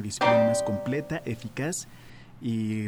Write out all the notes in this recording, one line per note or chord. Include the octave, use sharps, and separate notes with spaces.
G3 C4 D#4 G4